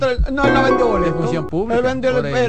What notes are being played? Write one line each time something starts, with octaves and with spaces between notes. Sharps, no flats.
B2 D#4 F4 C5 C#5
F#4 G#4 B4 C#6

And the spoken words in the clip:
contra- no, él no vendió boletos. De función pública, Él vendió el- eh, eso.